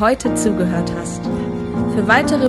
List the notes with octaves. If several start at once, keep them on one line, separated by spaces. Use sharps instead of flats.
A#2 F3 A#3 D#4
A#2 F3 A#3
A#2 F3 G#3 B3
A#2 F3 G#3 B3
A#2 G#3 B3 D4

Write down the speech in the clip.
heute zugehört hast. Für weitere